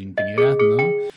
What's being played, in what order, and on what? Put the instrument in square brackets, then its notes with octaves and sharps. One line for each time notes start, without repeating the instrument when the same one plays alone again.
[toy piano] D#5
G#4
G#4
G5